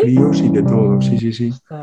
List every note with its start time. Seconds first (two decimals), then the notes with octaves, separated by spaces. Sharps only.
0.16 E3 G3 C#4 E4
0.64 C3 G3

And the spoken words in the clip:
fríos y de todo. Sí, sí, sí.